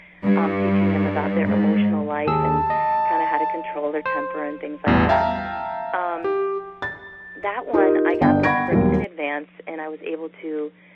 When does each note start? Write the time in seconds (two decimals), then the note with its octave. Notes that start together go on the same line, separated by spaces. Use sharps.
0.23 G2
1.46 G#2
2.27 D#2 G#4 A5 E6
2.70 D#5
4.06 C5
4.86 A1 E2 B2 G3
5.09 E5 F5 G5 A5 A#5
6.24 G4
6.82 A6
7.73 D#4 F4 G4 A#4 D#5
8.21 G1 B3 D4 G5
8.43 F#5 B5 C#6 G#6 A#6 D7
8.71 D#2 B2 F#3 G3